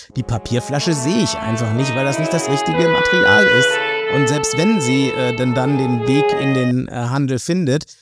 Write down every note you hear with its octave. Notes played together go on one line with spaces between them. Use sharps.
G#2 F#3
G#3
F#2 E3 A3
F#2 E3
D#4
F#2 C#3 F#3 E4
G#4
A2 E3 B4
D#2 C#3 E3
A4
A2 E3 A4
A4
F#2 E3
E2 D#3 F#3 A4
G#4
E2 D#3 F#3 G#4
D#5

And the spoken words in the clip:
die Papierflasche sehe ich einfach nicht, weil das nicht das richtige Material ist. Und selbst wenn sie äh, denn dann den Weg in den äh, Handel findet,